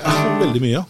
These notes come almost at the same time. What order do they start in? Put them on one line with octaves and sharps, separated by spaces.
D#3 D3 A3 G3 D4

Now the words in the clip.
er veldig mye.